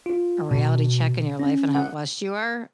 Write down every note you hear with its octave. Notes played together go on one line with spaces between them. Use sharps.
F4
B2
C#4
F#5